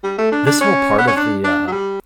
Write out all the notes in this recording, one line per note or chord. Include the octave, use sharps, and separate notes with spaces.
G3
A3
D4
D4
C#4
B3
C#4
D4
D4
F#3
G3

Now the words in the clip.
this whole part of the uh,